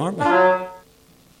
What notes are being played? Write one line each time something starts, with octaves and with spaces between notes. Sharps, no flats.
D4
F4
F#3